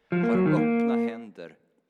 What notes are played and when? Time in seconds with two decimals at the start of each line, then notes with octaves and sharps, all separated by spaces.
0.12 F3
0.23 A#3
0.35 F#3
0.46 D#3
0.57 A#3